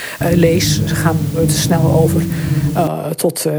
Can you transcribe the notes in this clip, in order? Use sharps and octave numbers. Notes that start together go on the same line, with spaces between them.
D3
G#2 D#3
D3
G#2
D#3
G#2
E3
G#2 D#3
G#2 D3
G#2 D#3
C#3 E3
F#2
F#2
C#3 E3
D#3
C#3
D3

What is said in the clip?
Uh, lees, ze gaan te snel over uh, tot uh,